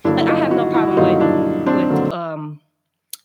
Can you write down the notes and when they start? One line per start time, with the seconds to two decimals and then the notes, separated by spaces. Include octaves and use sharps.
0.05 G2 D3 F#3 A#3 D4 E4
0.21 E4
0.28 D#4 F4
0.51 E4 F#4
0.74 E4 F#4
0.91 F#4
0.97 G2 D3 F#3 A#3 D#4 F4
1.20 D4 E4
1.66 C4 D4
1.89 D3 F#3 A#3